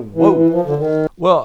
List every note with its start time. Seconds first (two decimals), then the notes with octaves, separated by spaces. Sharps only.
0.14 E3
0.34 E3
0.52 F3
0.65 D3
0.79 D#3